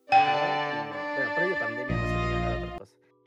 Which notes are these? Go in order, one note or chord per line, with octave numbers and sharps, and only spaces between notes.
D3 D5 G5 A5
D4 D5
A#1 F3 F4 D#5